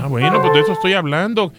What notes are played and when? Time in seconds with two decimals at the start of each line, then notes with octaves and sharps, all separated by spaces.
0.22 F#4
0.33 C5
0.43 A4